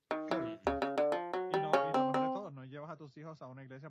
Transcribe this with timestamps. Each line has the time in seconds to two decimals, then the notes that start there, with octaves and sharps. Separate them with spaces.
0.11 D#3
0.31 E3
0.67 C#3
0.82 C#3
0.98 D3
1.12 F3
1.33 F#3
1.54 G3
1.73 C#3 C#4
1.94 C4
2.14 C4